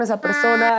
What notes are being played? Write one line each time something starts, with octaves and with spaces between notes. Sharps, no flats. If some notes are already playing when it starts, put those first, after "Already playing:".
D4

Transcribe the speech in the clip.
esa persona,